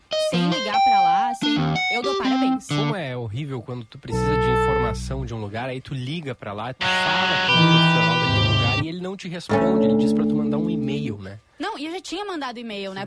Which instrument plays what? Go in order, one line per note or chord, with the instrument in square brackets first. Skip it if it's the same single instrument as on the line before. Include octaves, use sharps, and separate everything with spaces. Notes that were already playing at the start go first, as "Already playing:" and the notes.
[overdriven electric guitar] D#5
F3
C5
G5
D4
D#2
F#5
G4
C4
D3
[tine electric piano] B1 [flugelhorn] A4
[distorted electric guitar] G2 G#3 [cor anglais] F#3
[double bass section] D#3 E3 [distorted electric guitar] G4 [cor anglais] B4
[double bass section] D#2 G#2 C3
[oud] D2 A3 C#4